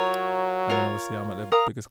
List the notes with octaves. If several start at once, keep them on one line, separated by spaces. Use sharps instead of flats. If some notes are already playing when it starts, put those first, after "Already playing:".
Already playing: F#3 F4 A#4 C#5
F4 A#4 C#5
A#4 F5 A#5 D#6